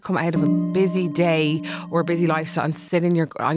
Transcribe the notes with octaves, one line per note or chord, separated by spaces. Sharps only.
F3 G3 D4 D#5 C6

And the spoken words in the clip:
come out of a busy day or a busy lifestyle and sit in your on